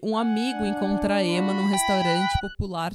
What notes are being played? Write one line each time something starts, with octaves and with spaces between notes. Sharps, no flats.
F#5 G#5
D4
F4 F#4 B5
E4 G5
F#6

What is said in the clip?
um amigo encontra a Emma num restaurante popular,